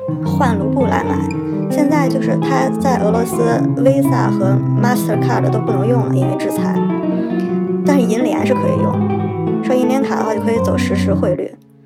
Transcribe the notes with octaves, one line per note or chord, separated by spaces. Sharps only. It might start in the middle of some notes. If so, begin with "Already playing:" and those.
Already playing: C5
D#3
F#2 A#4
D#3
C4
F#2 A4
F#2 A#4
A4
D#3
D#3
G3
C4
E3
A3
E3
E3 G#4
A3
F2
G#4
F2 G4
A3 F#4
E3 F4
C#3
C#3
C#3
C3 E4
G#3
C3
C3
G#3
E3
C3 G4
C3 F#4
E3 F#4
C3 G4
C3
C3
D#4 G4
D#4
G#4
F#3
F#3 A4
F#3 E4
D#4
A#3
E4
F#3 F4
F#3
F#3
F#3
A#3
D#4
G#2 G4
E3 B4
C5
G#2 B4
G#2 G4
F#4
E3 G4
F#4
E3
A3 F#4
A3 E4
A3 A4
A3 A4
D4 A#4
G#2 A#4
F#2 C5
B3
F#2
D#3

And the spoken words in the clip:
换卢布来买，现在就是他在俄罗斯 Visa 和 Mastercard 都不能用了，因为制裁。但是银联是可以用，刷银联卡的话就可以走实时汇率，